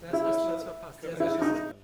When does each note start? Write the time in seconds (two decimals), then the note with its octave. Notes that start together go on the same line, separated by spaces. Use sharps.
0.13 E4
1.20 E4
1.42 D#4